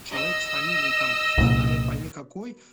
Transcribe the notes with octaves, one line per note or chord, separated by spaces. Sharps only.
D#5 E6
C2 A#2